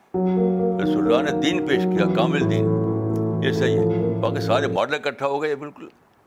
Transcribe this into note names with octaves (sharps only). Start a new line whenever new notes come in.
F#3
A#3
A#3
D#3
A#3
D#3
D#3
F#3
E3
E3
A2
E3
E3
A3
E3
A2
F3
A#3
F3
F3